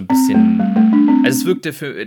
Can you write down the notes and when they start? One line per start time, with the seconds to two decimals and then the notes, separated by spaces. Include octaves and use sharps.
0.10 C4
0.34 A3
0.59 G3
0.76 A3
0.93 D4
1.08 C4